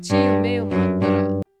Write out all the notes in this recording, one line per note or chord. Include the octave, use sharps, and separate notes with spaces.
G2
F#2
G2